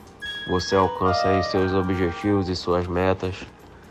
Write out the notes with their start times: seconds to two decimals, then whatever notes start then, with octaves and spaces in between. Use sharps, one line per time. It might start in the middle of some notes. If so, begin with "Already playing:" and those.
0.22 G#6
0.70 B4 A#5
1.05 D5 D#5 F5
1.54 A#3 G5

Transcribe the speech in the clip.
você alcance aí seus objetivos e suas metas.